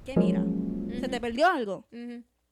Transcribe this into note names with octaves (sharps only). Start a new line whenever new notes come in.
F3 F#3 G#3 A#3 C#4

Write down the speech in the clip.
¿Qué mira? ¿Se te perdió algo?